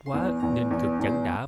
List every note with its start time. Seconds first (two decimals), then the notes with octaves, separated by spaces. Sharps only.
0.14 E2
0.43 E2
0.71 E2
1.00 E2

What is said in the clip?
quá nên cực chẳng đã